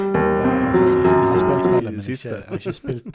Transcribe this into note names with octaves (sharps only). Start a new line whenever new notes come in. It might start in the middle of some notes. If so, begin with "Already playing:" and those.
Already playing: G3
D#2
C4
F#3
F#2
F#2
F#3